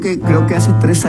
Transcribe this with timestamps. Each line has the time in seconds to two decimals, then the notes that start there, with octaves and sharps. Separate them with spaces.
0.21 A2 F3
0.51 A2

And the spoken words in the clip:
que creo que hace tres si